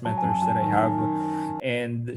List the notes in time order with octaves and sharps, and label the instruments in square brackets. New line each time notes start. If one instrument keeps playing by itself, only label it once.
[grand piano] F#3 [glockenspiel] A5
[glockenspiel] G#5
[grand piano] F#2
[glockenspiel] A5
[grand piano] F#3 [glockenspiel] A5
[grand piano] D#3
D#3
D#3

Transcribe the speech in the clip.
mentors that I have. And